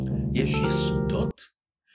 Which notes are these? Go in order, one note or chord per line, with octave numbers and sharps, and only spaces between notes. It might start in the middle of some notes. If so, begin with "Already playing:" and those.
Already playing: C2
D2
D2
A4
F3 G4 A#4
C2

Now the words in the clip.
יש יסודות,